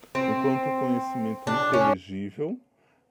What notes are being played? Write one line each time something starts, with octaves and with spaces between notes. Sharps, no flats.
C4
D4
C#4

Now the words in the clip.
enquanto o conhecimento inteligível